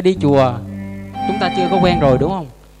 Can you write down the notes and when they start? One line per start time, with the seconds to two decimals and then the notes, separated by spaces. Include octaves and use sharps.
0.17 G2
0.67 G3
1.16 C3 A3 G5
1.85 A#1 D#2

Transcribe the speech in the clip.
đi chùa, chúng ta chưa có quen rồi đúng không?